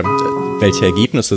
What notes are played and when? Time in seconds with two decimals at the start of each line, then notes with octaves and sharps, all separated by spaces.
0.04 C#3 B5 D#6
0.36 F#3
0.67 C#3